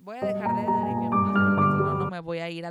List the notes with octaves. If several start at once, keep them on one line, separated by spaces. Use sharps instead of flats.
G3 D#5
A#2 A#5
G3 A#5
G#5
A#2
A#5
G2 D6
G2 F6
D3 D6
G3